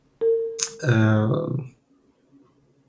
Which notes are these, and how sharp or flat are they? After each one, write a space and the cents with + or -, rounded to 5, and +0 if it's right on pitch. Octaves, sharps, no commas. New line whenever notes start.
A#4 -40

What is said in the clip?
Eh,